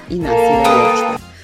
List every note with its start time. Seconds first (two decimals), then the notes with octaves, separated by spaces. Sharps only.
0.21 A#3 A4
0.64 B4 G5 D#6